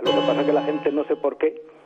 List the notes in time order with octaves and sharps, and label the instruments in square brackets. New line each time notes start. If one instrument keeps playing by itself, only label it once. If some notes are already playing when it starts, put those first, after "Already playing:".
[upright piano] D3 E3 C5 C#5 G#5 F#7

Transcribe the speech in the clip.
Lo que pasa es que la gente no sé por qué,